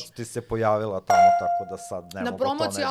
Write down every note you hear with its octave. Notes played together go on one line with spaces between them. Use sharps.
F5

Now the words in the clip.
sad ti se pojavila tamo, tako da sad ne Na mogu to promociji ne da...